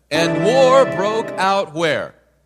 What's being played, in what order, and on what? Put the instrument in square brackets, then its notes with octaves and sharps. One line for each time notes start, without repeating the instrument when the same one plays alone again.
[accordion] C3 G#3 [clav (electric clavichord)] E3 D4 A4 [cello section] D5 E5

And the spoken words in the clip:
And war broke out where?